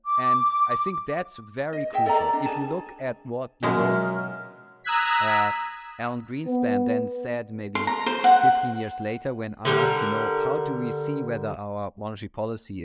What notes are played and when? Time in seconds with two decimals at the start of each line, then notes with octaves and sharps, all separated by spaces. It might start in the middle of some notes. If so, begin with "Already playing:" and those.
0.06 D6
1.73 D#5
1.93 G#4 E5 G5
2.06 A4 D5 D#5 A#5
2.19 D5
2.33 D4
2.46 G#4 G#5 A5
3.63 B2 F#3 G#3 C#4 F4 A#4 E5 F6
4.84 A#5 D#6 E6 F#6 G#6 B6
6.46 B3
7.75 C6
7.87 A#5
8.06 C5
8.24 F#5
9.65 D3 G3 A#4